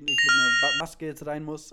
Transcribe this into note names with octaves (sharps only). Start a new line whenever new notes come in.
F7
A#6
F6